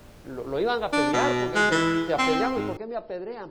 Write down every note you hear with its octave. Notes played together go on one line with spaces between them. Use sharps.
D4
B2
G#3
E3
C4
G#2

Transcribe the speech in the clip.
lo, iban a apedrear porque dice, te apedrean, ¿y por qué me apedrean?